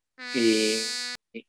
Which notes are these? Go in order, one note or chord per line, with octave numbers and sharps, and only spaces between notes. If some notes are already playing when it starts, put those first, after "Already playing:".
B3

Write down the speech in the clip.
Y,